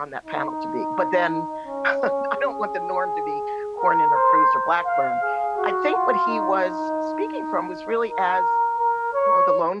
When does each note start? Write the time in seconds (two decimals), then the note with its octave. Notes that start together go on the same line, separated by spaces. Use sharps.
0.24 D#4
1.66 C#4
2.02 C#4
2.37 G#4
3.79 A#4
4.15 C5
4.86 F5
5.22 G#4
5.57 F#4
5.94 F4
6.28 D#4
6.65 D#4
8.07 A#4
8.78 A#4
9.14 C#5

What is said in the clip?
on that panel to be. But then I don't want the norm to be Cornyn or Cruz or Blackburn. I think what he was speaking from was really as, you know, the lone